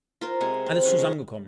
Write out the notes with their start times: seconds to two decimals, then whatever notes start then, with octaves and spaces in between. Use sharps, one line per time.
0.21 F4 A#4 C5
0.41 C3 G#3 F#5 G#5
0.66 C4
0.84 F3 C#4 G#4 F#5
0.99 C#3 G#3